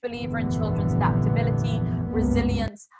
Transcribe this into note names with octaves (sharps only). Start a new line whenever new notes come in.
F1 A#1 G2 D3 E3 B3
G#1 C#2 G2 A#3 B3